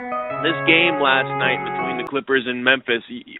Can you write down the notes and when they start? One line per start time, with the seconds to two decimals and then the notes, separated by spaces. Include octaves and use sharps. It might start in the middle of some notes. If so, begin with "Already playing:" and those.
Already playing: B3
0.12 D#5
0.30 C#3 E5
0.50 C#5
0.67 F#3 C#4 A4
0.86 G#4
1.05 C#3 G#4
1.30 G#4
1.42 F#3 C#4 A4
1.55 G#4
1.79 E3 F#4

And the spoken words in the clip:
this game last night between the Clippers and Memphis,